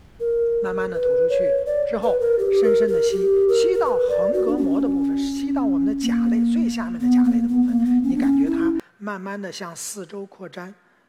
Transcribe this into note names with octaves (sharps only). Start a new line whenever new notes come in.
A#4
B4
C#5
D5
B4
A#4
G4
A#4
A#4
G4
A#4
A#4
B4
D5
F#4
D4
C#4
A#3
B3
A#3
B3
A#3
B3
C#4
D4
C#4
E4